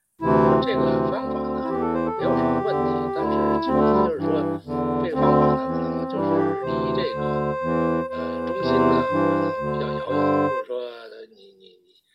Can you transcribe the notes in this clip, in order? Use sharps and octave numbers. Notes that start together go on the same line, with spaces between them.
D2 C3 E3 E4
C4
D2 C3 E3
D2 D3
E4
E2 E3 G4
A4
C5
A4
E2 C3 E3 G4
D3
E2
D2 D3 E4
D2 D3 C4
A3
G3
G2 E3
E2 D3
D2 D3 C4
E2 E3
G2 E3 G3
E4
G4
D2 C3 E3 C5
D2 D3
E2 E3
E2 E3 C5
E2 C3 E3
G2 E3
D2 D3
G2 D3 C5